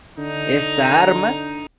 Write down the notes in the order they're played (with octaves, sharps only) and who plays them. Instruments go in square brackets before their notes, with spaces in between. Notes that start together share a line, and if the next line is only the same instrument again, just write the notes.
[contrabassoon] D3 [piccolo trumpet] D#4